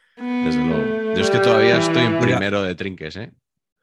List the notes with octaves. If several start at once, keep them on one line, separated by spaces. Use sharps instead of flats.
B3
A3
G3
E3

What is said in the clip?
desde luego. Yo es que todavía estoy en Mira. primero de trinques, ¿eh?